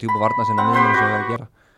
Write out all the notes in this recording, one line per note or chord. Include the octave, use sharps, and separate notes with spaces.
B5
C4 F#5
G4 B4 C5 C6
F#4 C#6